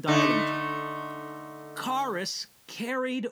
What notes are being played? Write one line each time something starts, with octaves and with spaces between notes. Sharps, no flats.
D3 A3 D#4